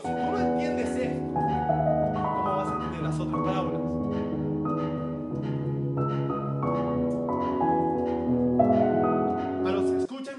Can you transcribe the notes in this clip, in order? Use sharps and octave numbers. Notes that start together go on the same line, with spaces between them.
E2 F#5
E2
F#2
D#3
D#2 G#5
F#5
D#3 E5
D#5
G#2 F#5
C#6
B5
D#3
D#6
D#2 D#6
D#3
E2 C#6
E2
G#2
D#3
E2 D#6
D#3
C#2
C#2
C#2 E6
C#2 D#6
E2 C#6
E2
F#2 B5
E3 G#5
E2
B2
G#2 E5
F#5
E3
D#6
F#2 F#5
F#2